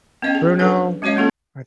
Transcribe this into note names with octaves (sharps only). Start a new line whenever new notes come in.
B3 C#4 D#5 F5 G5
G#4
F#3 D4 A4 B4 G#5
G#3 C#4 F#4 C#5 D#5 F5
A#3 C#4 F4 G#4 A4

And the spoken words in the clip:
Bruno. I